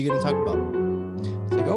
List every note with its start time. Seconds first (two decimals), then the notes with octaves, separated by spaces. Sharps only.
0.09 C5
0.16 F#2
0.26 G#4
0.31 A4
0.45 E2
0.53 F#4
0.73 F#2 F#4
1.15 G#2
1.51 F#4
1.58 E4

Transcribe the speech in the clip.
you gonna talk about? It's like, oh,